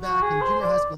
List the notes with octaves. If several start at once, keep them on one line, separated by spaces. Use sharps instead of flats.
F#4
G#4
C5
D5